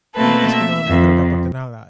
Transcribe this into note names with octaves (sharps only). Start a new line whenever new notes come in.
B2 A3 A#3 C4 A4 B4
E5
F2